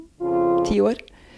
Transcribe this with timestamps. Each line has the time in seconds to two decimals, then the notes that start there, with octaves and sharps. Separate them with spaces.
0.20 F2 C#3 F3 F4